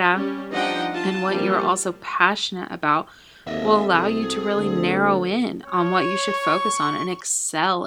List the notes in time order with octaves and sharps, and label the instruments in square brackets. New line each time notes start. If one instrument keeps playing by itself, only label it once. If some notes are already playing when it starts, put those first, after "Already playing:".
[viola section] G3 C#4
F3 D4 D#4 D#5 F#5 G5
F4 A5
F3 G3 A#3 C4
[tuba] D#2 [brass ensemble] C4 F#4 A4 [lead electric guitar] D#5 E5
[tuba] C2 [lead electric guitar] G#4
[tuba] D2
[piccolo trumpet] C#5
[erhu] C#6